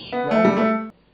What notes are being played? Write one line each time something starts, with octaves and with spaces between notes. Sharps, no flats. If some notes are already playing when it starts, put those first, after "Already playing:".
B3
A3
G3
A3